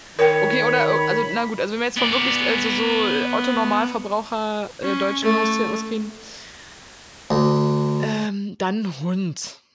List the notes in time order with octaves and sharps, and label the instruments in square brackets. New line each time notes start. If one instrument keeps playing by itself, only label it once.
[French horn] D#3 [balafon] A#4 G5 [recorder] C#5 [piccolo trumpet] B5
[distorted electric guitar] B3 D5
[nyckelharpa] C#4
A3
[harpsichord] D2